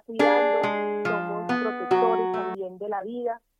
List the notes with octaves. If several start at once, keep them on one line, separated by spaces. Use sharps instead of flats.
D4 G#4
G#3
F3
B3
F#3 F#4
A3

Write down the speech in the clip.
cuidando, somos protectores también de la vida,